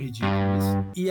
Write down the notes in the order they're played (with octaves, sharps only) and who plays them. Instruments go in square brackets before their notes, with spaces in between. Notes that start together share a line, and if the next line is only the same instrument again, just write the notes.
[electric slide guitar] G2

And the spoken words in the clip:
ridículo isso. E